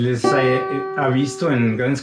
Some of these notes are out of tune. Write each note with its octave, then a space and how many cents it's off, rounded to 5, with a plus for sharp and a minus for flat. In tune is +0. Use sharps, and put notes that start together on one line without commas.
G4 -35